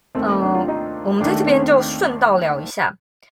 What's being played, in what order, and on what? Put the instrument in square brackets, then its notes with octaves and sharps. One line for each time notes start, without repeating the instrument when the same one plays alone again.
[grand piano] D#2 D#3 A3 [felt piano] C4
[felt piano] D4
F4
D#4
[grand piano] D#2 D#3 A3 [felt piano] D4
[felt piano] C4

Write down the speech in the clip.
嗯、呃，我们在这边就顺道聊一下。